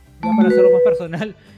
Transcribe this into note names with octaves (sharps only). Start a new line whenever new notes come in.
A3
G#3
F#4
B4